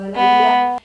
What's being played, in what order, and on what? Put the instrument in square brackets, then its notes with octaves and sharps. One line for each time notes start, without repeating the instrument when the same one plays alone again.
[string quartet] B3